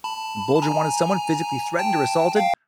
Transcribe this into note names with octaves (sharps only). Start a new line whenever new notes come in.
A5 B5
A5
G#5 A#5
G5 A5
F5 G5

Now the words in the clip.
When Bulger wanted someone physically threatened or assaulted,